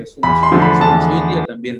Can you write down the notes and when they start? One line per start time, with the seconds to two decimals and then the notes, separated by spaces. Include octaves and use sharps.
0.23 E2 B5
0.43 C6
0.52 D3 F3 A3
0.62 B5
0.80 E2 A5